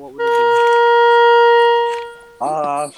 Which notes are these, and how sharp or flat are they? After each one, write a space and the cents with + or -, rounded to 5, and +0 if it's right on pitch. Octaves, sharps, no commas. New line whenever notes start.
A#4 +20